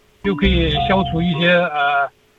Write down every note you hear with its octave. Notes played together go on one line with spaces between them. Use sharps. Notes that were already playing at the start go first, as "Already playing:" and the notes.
D4 B5
E1 C2 C5
A4 F5 F#5
F4 G4